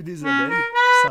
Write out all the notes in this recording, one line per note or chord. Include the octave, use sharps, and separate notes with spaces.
C#4
A#4
B4